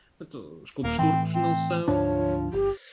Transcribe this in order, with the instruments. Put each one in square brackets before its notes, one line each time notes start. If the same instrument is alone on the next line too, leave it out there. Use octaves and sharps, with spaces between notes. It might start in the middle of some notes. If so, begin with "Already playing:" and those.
[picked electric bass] D#1 [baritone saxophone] A#3
[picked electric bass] A2 E3 [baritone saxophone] C4
[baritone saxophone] C4
[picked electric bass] D2 G#2 D4 [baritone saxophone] F3 [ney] C#5
[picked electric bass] G1 [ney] G4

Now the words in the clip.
Portanto, os clubes turcos não são